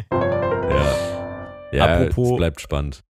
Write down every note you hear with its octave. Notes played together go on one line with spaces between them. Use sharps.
G1 F2 C3 F3 C5
C#5
D5
C5
A#4
B4
C5
D5
D5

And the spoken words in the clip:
ja. Ja, apropos, es bleibt spannend.